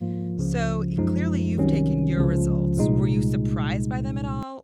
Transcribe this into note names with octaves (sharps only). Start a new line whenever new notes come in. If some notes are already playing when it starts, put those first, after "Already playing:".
Already playing: G#2 F3 A#3 F4
C#2 C#3 F3
F#2 F3 G#3 D#4
C2 C3 D#3 F#3 C#4
C#2 C#3 F3
C2 A#2 G#3 D#4